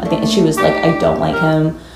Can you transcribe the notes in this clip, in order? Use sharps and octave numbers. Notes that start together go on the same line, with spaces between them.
A3 A#3 D4
A#3 D4 D#4 G4
F3 C4 A#4